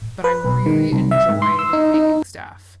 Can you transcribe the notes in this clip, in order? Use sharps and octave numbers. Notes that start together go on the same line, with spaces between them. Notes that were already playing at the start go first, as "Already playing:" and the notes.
B4
B1
D#3
C2
E5
G#2
C6
E6
D#4
D#4